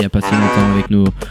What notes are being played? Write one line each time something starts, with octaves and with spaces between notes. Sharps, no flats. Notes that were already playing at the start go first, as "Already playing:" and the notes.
G2
C#3
B2